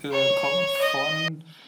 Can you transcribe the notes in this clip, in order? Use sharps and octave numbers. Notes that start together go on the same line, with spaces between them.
C#5
D#5